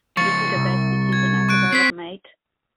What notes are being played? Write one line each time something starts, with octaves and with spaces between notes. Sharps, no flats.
C#2 F3 C#6 A6 C#7
C2
G#6
C#6 F#6 D7
C4 C5 B6 C7